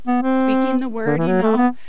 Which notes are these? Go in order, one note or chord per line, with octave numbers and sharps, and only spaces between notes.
B3
C4
D3
E3
F#3
A3
B3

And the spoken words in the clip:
Speaking the word, you know,